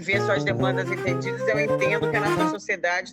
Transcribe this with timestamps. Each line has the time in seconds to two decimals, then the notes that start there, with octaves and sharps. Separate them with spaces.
0.12 A#2 G#4
0.36 D3
0.49 A#2
0.60 C3 C5
0.71 A#4
0.84 F4
0.95 G4
1.07 C3 G#4
1.23 A#4
1.38 C5
1.54 D3 D5
1.66 C5
1.70 D3
1.78 C5
1.86 D#3 A#4
2.01 D#3 A#4
2.12 D3 G#4
2.24 D#3 F4
2.37 F3 D#4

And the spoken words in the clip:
ver suas demandas entendidas, eu entendo que a nossa sociedade